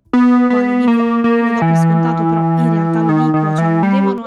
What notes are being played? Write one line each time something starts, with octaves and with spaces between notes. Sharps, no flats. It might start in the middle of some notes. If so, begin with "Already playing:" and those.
B3
B3
A#3
A#3
E3
D#3
D#3
E3
G3